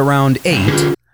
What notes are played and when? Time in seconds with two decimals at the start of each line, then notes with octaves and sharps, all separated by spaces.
0.51 C#3 G3
0.68 D3 C#4 F4 G4 G#4 B4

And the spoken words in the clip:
around eight,